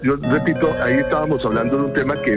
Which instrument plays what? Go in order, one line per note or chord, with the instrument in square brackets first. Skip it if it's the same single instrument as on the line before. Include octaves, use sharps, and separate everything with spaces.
[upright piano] B2 F#3 B3 [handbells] D#5
[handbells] C5
D#5
C#5
C5
[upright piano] C3 E3 G#3 C4 E4 [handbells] C#5
[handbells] C#5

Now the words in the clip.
yo repito, ahí estábamos hablando de un tema que